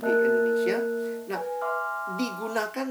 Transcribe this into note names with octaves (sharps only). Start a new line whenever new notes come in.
A#3 A#4 D#5 E5 A5 F#6
B4 G#5
E5 G#5 C6 D6 F6